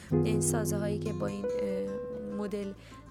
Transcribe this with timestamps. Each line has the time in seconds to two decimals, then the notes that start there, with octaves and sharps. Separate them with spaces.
0.10 F#2 D#3 B3 F4 G#4
1.44 B4